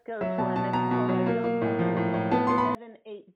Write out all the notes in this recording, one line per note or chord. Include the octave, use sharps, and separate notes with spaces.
F#3 E5
B2 A5
B2 A5
B2 A#5
B2
F#3
A#3
A#3
A2
F3
A2
A2
B3 A5
B3 C6
B5